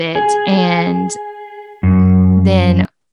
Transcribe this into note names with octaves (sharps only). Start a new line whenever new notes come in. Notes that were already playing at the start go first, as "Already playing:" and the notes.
G#4
F#2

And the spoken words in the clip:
it and then